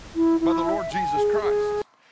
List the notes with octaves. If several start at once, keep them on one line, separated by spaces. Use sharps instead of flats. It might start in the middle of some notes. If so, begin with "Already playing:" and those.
E4
E4
E5
G#5
G#4
G#4